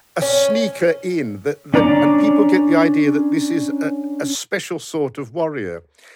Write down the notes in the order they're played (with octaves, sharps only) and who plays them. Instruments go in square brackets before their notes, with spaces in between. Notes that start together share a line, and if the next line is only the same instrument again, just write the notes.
[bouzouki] C#4
[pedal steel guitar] C#4 D4 D5 A#5 D6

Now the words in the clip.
a sneaker in that, that and people get the idea that this is a, a special sort of warrior.